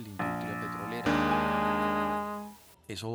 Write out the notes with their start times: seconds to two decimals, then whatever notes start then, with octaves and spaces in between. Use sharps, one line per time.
0.19 A#1
1.06 D#2 G#3 A#3 D4
1.31 G#5